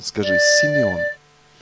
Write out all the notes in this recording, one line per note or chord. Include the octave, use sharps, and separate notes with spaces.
D5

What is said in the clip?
Скажи, Симеон.